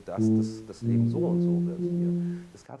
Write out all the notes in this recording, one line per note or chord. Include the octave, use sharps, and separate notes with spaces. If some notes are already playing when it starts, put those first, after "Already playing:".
A2
A#2
F3
F3